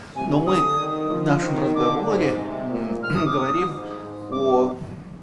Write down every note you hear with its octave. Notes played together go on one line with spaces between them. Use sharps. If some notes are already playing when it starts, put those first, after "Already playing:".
C3 G#5
D3 D#6
D#3
F3
D#3
D3 D6
G#2
C3
A#2
G#2 F6
D#6
D6
G2 D#6
G#2
G#2
G2 D6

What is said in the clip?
но мы в нашем разговоре говорим о